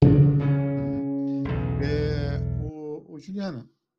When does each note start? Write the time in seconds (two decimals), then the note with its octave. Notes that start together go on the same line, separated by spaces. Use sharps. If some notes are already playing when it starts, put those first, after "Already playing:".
0.02 C#3 F3 F#3 D4
0.39 C#3 C#4
1.45 B1 E2